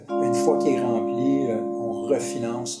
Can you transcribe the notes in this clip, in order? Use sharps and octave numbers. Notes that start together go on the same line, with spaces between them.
G#3 C#4 F4 D5 F5 C6